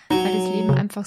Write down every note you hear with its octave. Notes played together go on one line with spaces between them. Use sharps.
F#3 D#4
C#3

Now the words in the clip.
weil das Leben einfach